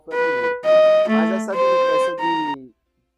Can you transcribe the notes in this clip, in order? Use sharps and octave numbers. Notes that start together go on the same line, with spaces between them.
B4
D#5
A3
C5
A#5